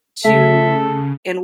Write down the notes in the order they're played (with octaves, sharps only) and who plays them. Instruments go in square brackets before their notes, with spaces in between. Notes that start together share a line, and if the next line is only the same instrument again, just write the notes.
[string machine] C#3 [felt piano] A3 [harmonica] A4 [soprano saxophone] E5